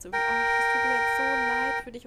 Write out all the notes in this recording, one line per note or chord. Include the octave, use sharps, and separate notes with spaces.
A#4 G5